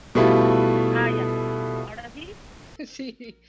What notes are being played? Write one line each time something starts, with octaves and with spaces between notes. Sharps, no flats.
B2 G3 A3 E4 F4